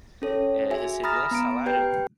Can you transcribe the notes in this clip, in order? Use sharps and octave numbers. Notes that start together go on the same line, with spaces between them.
C#4 A4 C#5
F#4 G#4 E5 G#5
A#5 B5 D#6 F6 A6 A#6
B3 A#5 D7
G4 B4 G5 G6